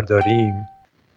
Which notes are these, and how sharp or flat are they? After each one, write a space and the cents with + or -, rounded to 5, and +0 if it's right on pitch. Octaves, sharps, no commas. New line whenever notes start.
G5 -15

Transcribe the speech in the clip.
داریم